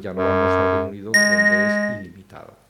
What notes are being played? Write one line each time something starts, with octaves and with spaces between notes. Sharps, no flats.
F#2
G#3 A#6